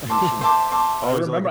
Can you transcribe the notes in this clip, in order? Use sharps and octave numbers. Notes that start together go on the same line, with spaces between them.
C5 E5 A5 D6
C5 E5 A5 D6
C5 E5 A5 D6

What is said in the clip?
You should Oh, I is it like remember.